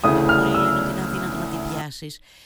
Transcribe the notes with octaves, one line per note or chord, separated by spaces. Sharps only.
D2 C#3 E3 D#6
F6
E6